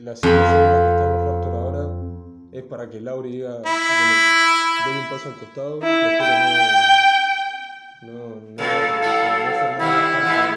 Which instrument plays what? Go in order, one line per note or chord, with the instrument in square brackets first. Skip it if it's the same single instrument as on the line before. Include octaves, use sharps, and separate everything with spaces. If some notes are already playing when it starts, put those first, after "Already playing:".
[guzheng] F2 B5
[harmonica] E4
[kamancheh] E4
G5
[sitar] A2 C#3 F#3 [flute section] A4 F5
[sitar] F#3 A3 E4
[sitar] D#3 G3 C4 [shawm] E4 [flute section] F#5
[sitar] E3 G#3 B3